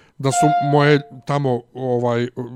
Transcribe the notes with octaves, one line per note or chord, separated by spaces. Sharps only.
F5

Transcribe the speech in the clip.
da su moje tamo ovaj